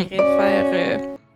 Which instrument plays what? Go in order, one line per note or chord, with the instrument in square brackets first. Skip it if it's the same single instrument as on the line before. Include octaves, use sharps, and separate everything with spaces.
[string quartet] C#4 F#4 [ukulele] D5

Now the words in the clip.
irais faire.